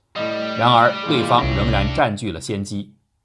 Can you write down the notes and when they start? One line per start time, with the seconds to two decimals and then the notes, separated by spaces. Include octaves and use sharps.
0.16 A2 G3 D#5
1.03 A#2 E3 G#3
1.39 C2 C#4 D4 E4 G4 A#6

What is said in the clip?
然而，对方仍然占据了先机。